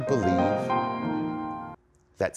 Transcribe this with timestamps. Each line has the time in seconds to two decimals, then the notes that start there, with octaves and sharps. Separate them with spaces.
0.01 D#5
0.07 A#2 G3 A#3 C5
0.23 C5 F5
0.38 C3 F3 A#3 D#5 G5
0.69 A#2 A#3 G5 C6
1.00 F2 D#3 A#3